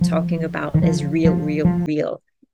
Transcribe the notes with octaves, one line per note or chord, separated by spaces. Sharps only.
F3
D#3
F3
F3
F3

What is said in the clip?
talking about is real real real